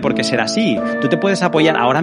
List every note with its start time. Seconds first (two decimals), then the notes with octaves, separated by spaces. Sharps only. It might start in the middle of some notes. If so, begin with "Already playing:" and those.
0.02 A3 C#4 E4
0.77 A#3 D5
1.56 G4 A4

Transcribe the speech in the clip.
por qué ser así. Tú te puedes apoyar, ahora